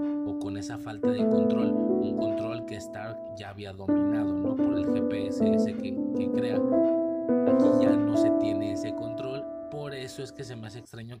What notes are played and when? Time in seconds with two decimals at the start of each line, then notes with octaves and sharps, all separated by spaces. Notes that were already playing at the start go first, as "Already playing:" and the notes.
Already playing: D4
1.03 B3
1.19 A3
1.32 B3
1.61 D4
1.75 E4
1.89 F#4
2.03 F#4
2.18 E4
3.88 D4
4.44 C4
4.59 D4
4.73 D4
4.87 B3
5.01 B3
5.21 C4
5.40 A3
5.58 B3
5.78 C4
5.97 D4
6.14 B3
6.34 B3
6.53 C4
6.72 E4
7.29 B3
7.47 C4
7.62 D4
7.66 C4
7.86 D4
8.14 E4